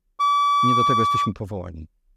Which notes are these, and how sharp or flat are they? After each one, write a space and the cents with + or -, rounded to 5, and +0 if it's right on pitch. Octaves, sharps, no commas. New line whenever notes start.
D6 -35